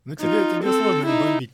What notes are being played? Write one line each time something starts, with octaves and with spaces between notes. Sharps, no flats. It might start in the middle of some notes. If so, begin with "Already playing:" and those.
D#4 F4
C4 A4
D#4 E4